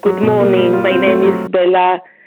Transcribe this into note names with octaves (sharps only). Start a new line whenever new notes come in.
F#3
B2
A#3
G3
F4
C4
A3
F#3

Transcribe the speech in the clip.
Good morning. My name is Bella